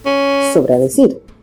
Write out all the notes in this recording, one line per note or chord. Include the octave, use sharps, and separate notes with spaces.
C#4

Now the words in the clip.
Sobra decir